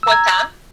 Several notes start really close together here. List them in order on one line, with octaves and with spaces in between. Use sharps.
E6 A#5 G#6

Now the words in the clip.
pas tant,